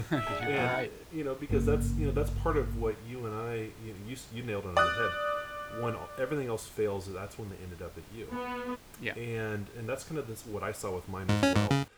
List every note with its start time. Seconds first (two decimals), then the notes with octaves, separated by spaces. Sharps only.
0.14 E5
0.27 D4 G#4
0.40 F#5
0.56 F2 B2 F4
0.69 D#4 G5 B5
1.50 G#1 G2 C#3 A#3
4.77 D5 D#6 F#6
8.32 B3
11.29 G#2
11.43 C#4
11.56 G#2
11.71 C#3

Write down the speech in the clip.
and, all right. You know, because that's you know that's part of what you and I you know, you you nailed it on the head. When everything else fails, that's when they ended up at you. Yeah. And and that's kind of this what I saw with mine as well.